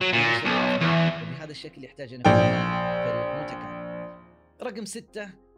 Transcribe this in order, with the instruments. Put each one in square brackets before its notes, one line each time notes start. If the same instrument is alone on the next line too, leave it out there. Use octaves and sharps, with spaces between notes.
[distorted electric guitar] F#3
A#2
B1
E2
[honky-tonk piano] A#1 G5